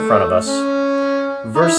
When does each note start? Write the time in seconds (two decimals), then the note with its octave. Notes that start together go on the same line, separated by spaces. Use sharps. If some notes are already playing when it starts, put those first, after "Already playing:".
Already playing: A3
0.45 C#4
1.55 D#4
1.61 E4